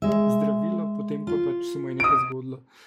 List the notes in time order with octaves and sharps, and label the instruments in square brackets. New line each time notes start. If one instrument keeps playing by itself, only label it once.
[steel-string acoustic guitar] G#3 E5
F4
[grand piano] D#6 D7